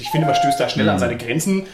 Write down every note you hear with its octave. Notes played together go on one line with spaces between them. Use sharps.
G#5
A5
D5
F5